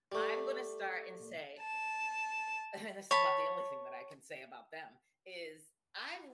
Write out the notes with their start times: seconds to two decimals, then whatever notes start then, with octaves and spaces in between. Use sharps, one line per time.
0.12 G3 A3
1.59 A5
3.11 C#5 A5 B5